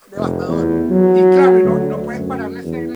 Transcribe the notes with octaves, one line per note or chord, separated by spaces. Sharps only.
F1
E2
F#3
D2
F#2
E2